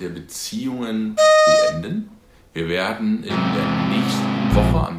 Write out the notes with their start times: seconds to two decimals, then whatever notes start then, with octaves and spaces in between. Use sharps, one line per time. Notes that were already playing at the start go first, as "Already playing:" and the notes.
1.17 D#5
3.30 G#2 C3
4.52 A#1